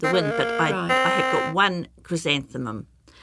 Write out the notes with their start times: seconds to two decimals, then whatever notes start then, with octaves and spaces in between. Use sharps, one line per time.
0.04 C4
0.13 A#3
0.22 G#3
0.31 A#3
0.90 C4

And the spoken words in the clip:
the wind. But I, Right. I have got one chrysanthemum